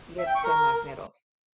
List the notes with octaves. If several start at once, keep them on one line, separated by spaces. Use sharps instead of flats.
E5
G5
C#6
A#4